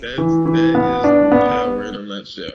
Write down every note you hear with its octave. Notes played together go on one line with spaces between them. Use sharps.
E3
E3
B3
D4
B3